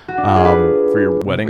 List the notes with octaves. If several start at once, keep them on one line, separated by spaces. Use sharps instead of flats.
F#4
D4
F4
G#4
B4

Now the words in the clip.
Um, For your wedding?